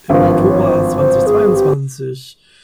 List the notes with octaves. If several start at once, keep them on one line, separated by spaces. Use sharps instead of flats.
G#1 G2 F3 F5
C#5
C5
C5
G#4
G4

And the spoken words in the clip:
im Oktober 2022